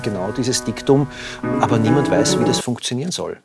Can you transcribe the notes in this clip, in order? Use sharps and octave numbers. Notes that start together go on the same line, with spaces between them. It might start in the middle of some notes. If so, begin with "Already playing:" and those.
Already playing: B2
B2
C#3
D3
E3
C#3
D3
F#3
E3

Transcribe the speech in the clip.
genau dieses Diktum. Aber niemand weiß, wie das funktionieren soll.